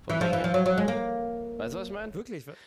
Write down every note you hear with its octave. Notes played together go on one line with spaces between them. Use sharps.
E3
F3
E3
F3
F#3
F#3
G#3
A#3